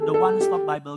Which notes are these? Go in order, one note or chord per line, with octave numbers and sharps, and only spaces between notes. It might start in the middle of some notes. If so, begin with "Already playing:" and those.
Already playing: G#4 A4
A4
G4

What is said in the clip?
The One Stop Bible